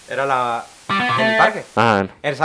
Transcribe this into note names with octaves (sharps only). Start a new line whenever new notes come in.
G3
B3
A#2
A3